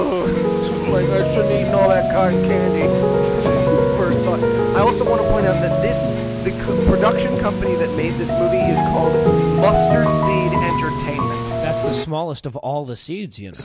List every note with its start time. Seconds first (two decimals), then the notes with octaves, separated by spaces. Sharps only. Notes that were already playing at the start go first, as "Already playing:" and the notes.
0.23 F#2 E3 A#3 A#4
0.34 B4
0.44 G#4
0.87 C#2 C#3 E3 A#3 A#4
1.04 B4
1.20 D#5
1.36 C#5
1.52 C#2 B2 F#3 A#3 D#5
1.68 E5
1.84 F#5
2.17 F#2 D#3 F#3
2.33 A#4
2.49 G#4
2.65 A#4
2.81 C#2 B2 F#3 C#5
2.92 B4
3.02 G#4
3.13 A#4
3.45 C#2 B2 F#3 C#5
3.56 C#5
3.67 B4
3.78 A#4
3.94 A#4
4.10 A#2 G#3 B4
4.42 A#4
4.58 G#4
4.74 D#2 D#3 G#3 A#4
5.06 C#5
5.23 E5
5.39 C#2 C#3 E3 E5
5.71 C#5
6.03 A#2 G#3
6.67 F#2 D#3 F#3 A#3 B4
6.78 A#4
6.89 C#5
7.00 B4
7.16 C#5
7.32 G#2 F#3 A#3 B4
7.64 B4
7.97 C#2 B2 A#3
8.29 E5
8.61 D#2 D#3 F#3 A#3 F#5
8.77 G#5
8.94 B4
9.04 A#4
9.14 A#4
9.25 E2 C#3 E3 G#4
9.58 E5
9.74 F#5
9.90 D#2 D#3 A#3 D#5
10.06 C#6
10.22 B5
10.54 C#2 B2 G#3 B5
10.70 B5
11.19 A#2 A#3 C#6
11.51 E5
11.83 B2 A#3 G#4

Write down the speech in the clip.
just like, I shouldn't eaten all that cotton candy. first thought. I also want to point out that this, the co- production company that made this movie is called Mustard Seed Entertainment. That's the smallest of all the seeds, you know.